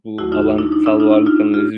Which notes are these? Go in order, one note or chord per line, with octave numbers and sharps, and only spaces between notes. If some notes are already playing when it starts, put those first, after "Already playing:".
D#2 D#3 F#3 A3 E4 F#4
D#4 F4
D4 E4
D#4
D4 E4
D#4 F4
D4 E4
D#4 F4
F4 G4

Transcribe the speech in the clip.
bu alansal varlık analizi